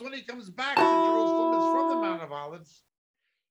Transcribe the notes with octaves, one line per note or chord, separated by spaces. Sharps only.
E4 F#4 A5